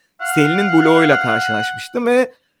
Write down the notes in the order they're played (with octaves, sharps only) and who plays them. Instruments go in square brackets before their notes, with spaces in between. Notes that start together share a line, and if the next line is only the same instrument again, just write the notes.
[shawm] F5 [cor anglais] F#5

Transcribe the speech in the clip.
Selin'in bloguyla karşılaşmıştım ve